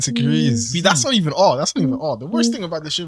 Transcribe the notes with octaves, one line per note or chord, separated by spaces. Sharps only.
A#3
C4
A#3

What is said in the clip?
C'est crazy. Puis that's not even all that's not even all the worst thing about this shit